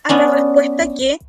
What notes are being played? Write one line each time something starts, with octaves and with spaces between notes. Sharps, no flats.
B3 C#4 D4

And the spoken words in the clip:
a la respuesta que